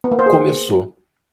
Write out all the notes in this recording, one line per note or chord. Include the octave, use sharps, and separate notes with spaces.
B3
A#3
C5
G#4